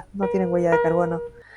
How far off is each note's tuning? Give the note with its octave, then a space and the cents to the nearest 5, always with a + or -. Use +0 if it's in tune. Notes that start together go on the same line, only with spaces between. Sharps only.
A#4 +45
A#4 +35